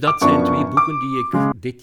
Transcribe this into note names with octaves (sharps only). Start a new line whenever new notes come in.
D6
F#2 F3 B3 D4 C#6
D6
C#3 G#3